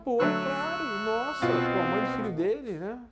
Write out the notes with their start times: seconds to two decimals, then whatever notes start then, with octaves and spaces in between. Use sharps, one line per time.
0.20 D3 F#3 A3 C#6 E6 F#6
1.42 B2 C4 F4